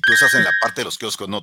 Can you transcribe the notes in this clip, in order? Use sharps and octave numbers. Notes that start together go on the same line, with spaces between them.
G6 G#6 A#6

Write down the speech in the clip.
tú estás en la parte de los kioscos, ¿no?